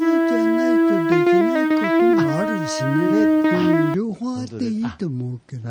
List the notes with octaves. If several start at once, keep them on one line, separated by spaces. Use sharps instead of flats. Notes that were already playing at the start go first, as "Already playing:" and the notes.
Already playing: E4
F4
F4
E4
D#4
D#4
E4
F4
E4
D#4
D#4
E4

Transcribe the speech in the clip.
うじゃないとできないこともあるしね。ねうん、両方あっていいと思うけどね。